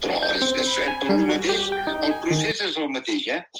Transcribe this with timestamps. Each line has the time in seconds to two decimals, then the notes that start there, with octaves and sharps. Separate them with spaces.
0.23 G6
0.42 C4
0.67 B5
0.88 G#5
1.09 G3
1.29 F#4
1.49 G4
1.72 G5
1.87 D#4
2.11 G#5
2.31 D#3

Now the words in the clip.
Però és, és, és per el mateix, el procés és el mateix, eh?